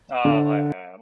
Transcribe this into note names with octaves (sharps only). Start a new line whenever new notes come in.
D3